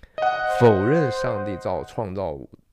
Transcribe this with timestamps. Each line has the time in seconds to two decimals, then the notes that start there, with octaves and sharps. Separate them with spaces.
0.18 D#5 F#5
0.49 C5